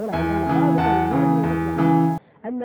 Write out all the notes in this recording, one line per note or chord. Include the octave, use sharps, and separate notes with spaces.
E2 E5 G#5
C#3 E3
E2 F#5 A5
C#3 E3
E2
C#3 E3